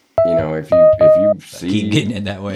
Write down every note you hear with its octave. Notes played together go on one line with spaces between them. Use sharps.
E5
D#5
D#5